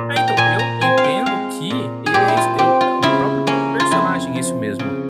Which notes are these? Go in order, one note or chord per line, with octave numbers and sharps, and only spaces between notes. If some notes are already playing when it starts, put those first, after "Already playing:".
Already playing: A#2
G5
A#5
A#2 G#5
A#5
C4 G#5
F5
G5
G#3 F5
A#2
G#4
A#2 G4
E4
F4
C4 G4
F4
C#3 E4
A#3 C#4
F4
F2 E4
F3
C#3